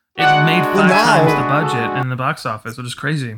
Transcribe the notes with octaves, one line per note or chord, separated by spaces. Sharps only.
G#3 D4 F#4 D5 F#5
G#3 D4 F#4 E5 G#5
G#4 B4
G#3 D4 F#4 A4